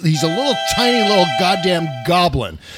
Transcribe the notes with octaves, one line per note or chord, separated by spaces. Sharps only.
E5 G5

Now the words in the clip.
He's a little tiny little goddamn goblin.